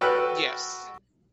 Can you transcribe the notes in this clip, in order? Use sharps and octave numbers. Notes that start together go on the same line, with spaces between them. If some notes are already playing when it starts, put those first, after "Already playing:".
F#4 A4 B4 G5 F6 F#6